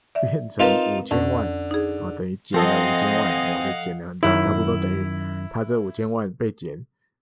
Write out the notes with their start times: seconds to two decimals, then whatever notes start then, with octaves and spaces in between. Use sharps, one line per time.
0.15 D5 E5
0.60 C4 D#4 F4 A#4 B4 A5
1.11 F2 D3 C#4
1.71 D#4 G#4
2.54 F3 C4 A4 D#5 F5 F#5 G#5
4.23 F#2 D#3 E4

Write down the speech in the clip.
变成五千万啊，等于减了五千万，我这减的很大，差不多等于他这五千万被减